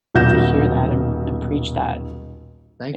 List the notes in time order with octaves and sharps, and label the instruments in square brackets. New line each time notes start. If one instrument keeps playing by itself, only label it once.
[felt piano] D#1 B1 F#5 G6 A#6 E7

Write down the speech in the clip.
to hear that and, and preach that Thank